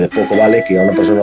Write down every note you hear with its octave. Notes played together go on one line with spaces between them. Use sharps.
C#4
E5
E4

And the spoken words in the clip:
de poco vale que a una persona